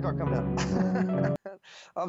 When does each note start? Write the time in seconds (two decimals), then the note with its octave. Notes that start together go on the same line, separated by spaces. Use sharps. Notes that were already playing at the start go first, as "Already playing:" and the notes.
Already playing: D2 C#3 E3 C#5
0.26 C#2 B2 F#3 B4
0.69 G2 F#3
1.09 E5
1.13 C#3 E3 D5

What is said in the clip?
card coming out. I'm